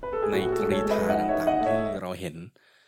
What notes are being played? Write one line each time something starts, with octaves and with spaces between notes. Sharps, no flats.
B4
A4
G#4
A2 F#4
F#4 A4
G#3
A4 C#5
G#3
B4 D#5
D#4 D#5 F#5
C#5 E5
D#4
D#5 F#5
A3
C#5 E5